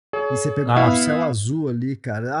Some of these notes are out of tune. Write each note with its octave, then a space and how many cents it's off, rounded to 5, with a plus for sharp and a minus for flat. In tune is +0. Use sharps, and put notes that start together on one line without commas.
G#4 +40 C#5 +20
B3 +0 E4 -10 F5 +0